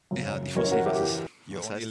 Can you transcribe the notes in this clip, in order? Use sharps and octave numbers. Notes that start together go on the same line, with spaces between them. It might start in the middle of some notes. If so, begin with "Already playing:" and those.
F#2 C#3 F#3
F#2 E3 A#4 C#5
F#4 A#4
E4 G4
E3